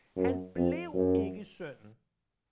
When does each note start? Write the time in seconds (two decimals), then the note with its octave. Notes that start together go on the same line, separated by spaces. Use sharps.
0.17 F#2
0.56 F2
0.94 F#2